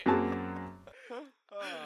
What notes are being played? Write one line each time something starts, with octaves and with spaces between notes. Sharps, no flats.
F#2 F#3 A#3 C4 G#4 A5